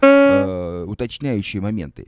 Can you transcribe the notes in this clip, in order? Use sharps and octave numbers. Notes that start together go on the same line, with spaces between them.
C#4